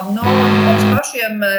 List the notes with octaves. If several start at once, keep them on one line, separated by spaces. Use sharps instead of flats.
G#2 F#4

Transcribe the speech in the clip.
no, mums, pašiem,